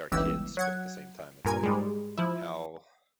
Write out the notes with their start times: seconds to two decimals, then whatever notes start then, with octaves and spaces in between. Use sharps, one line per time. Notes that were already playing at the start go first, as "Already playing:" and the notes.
0.12 G1 C#2 E3 G4 E6
0.57 F#3 F#5 G#6
1.45 G2 A#2 A#4 G#5 G#6
1.63 G#2 G3 G#3
2.17 F3 E4